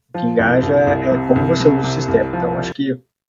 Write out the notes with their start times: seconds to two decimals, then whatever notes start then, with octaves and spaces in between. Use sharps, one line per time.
0.14 F3
0.39 C2
0.63 C2
0.87 C2
1.12 C3
1.36 C2
1.60 C3
1.84 C3
2.08 C2
2.33 F3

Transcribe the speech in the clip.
O que engaja é como você usa o sistema. Então, acho que